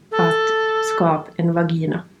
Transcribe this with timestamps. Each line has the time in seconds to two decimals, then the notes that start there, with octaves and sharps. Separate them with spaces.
0.12 A4